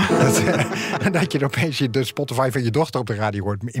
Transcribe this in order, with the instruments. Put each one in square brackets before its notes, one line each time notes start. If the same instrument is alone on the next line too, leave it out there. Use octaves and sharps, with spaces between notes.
[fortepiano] A#2 C#3 E3 F3 A3 A#3